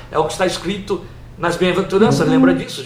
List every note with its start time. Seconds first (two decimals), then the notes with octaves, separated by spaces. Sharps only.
1.99 A3
2.08 C#3
2.16 F3
2.25 C4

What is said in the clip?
É o que está escrito nas bem-aventuranças, lembra disso?